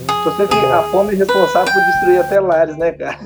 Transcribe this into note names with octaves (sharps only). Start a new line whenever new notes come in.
G#4
G#4
B4
G5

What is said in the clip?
Né? Se você fica, a fome é responsável por destruir até lares, né, cara?